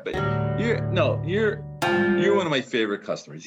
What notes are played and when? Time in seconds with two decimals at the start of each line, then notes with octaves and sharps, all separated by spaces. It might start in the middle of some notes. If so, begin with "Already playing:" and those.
0.14 D2 A2 F#3 G3
1.82 G#1 F3 G3 F4 G5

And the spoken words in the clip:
But you're no, you're you're one of my favorite customers.